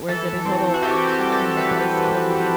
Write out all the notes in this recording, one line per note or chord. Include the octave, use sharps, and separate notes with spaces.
E3 A4
C4
F#4
E3 G4
G4
G3
A4
E3 B4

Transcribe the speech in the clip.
Where is it a total like you know buzzkill to be in